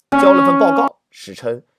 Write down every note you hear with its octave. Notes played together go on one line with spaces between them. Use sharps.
C#4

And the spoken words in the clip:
交了份报告，史称